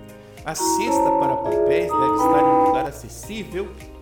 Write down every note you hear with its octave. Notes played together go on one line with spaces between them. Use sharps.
E4 F#4 A#5 C#6
C#4 E4 C5 C#5 A5 A#5
F4 G#4 D5 E5
D#4 A4 A#5 D#6
C#4 D#4 E4 B4 G5 B5